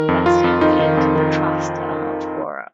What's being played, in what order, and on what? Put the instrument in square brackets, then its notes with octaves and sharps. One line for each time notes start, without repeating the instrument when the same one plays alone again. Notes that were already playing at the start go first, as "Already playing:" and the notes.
Already playing: [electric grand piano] D#3 A#4
F2
F2 F4
F2
F2 D#4
D#3
F2
D#3